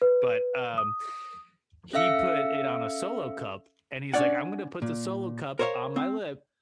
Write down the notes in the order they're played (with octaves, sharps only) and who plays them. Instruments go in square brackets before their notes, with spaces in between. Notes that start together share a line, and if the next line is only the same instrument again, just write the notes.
[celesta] B4
D#6
[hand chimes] C#4 A4 E5 F5 E6 C#7
[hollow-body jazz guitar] C#4 D4 D5 F#5
A#2
A#4 C5 C#5 D#5 F5
C4